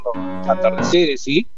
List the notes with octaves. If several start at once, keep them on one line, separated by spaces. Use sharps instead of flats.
F#2
F#3
F#1